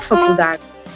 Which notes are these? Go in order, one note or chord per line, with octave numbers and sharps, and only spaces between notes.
F4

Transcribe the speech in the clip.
faculdade.